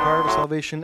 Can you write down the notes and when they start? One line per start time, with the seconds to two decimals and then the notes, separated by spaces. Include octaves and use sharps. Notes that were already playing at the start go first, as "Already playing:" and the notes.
Already playing: D#3 B3 D4 C6
0.28 A2 F#3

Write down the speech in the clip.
prior to salvation